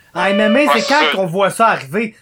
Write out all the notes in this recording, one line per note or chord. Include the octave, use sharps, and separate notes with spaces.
D5
C#5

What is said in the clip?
En MMA, c'est c'est quand qu'on voit ça arriver?